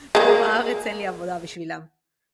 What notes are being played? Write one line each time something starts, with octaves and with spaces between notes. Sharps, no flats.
G#3 A#3